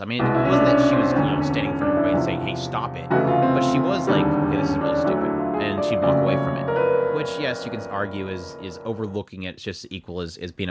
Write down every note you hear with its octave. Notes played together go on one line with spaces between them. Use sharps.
C2 B2 G#3
E4
C#4
D4
C#4
C4
C4
E1 D2 D3 C#4
C#4
C#4
D4
E4
E2 C3 F3
F1 E2 C#3 E3 A3 F#4
F4
C4
E1 D#2 D3 G3
C#4
D4
D2 D3 F#3 A3
E4
F4
G#4
D5
F#1 F2 C#3 F#3 A3 D5
C#5
A#4
B4